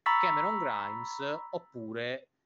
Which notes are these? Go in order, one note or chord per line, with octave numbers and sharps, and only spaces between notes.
A#5 B5 C#6 E6 A6 B6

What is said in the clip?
Cameron Grimes oppure